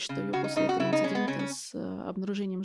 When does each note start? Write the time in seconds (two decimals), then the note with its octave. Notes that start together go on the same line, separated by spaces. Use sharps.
0.09 C#3
0.33 C#3 F#4
0.44 D#4
0.56 C#3 D#4
0.69 F#4
0.79 C#3 E4
0.93 D#4
1.04 G#3 C#4
1.15 B3
1.27 C#3 C#4
1.39 C#4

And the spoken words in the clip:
что ее после этого инцидента с э, обнаружением